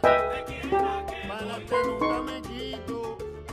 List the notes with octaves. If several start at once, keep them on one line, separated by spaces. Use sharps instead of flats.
B4 D#5 E5 G5 G#5
G4
B4 C6
D#4 C6 C#6